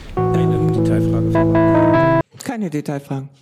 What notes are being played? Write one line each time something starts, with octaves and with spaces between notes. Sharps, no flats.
A2 E3 F#4
A2 E3
A2 E3 E4
E4
D#4
C3 D#3 E4